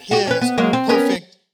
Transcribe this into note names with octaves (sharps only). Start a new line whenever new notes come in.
F#4 G4
C#4 B4
B3
F#3 G#3 A#3
C4
B3 C#4 A#4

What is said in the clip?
his perfect